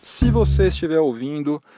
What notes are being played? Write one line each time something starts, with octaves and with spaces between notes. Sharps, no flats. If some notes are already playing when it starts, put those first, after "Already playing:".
C#2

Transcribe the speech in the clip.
Se você estiver ouvindo